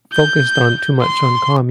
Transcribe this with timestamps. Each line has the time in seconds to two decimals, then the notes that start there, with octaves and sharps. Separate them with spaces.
0.12 G6
1.01 C6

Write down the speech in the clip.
focused on too much on calm,